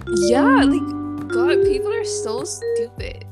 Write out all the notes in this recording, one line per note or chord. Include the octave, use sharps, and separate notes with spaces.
F4
D5
C#4
D4
F4
G4
G#4
A#4